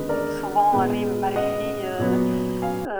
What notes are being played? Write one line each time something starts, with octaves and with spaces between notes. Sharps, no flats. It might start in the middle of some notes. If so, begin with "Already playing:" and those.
Already playing: D#2 D3 G#3 B3 B4 D#5
A#4 D5
A#2 G#3 B3
D#5 F#5
A#2 F#3 B3
F5 G#5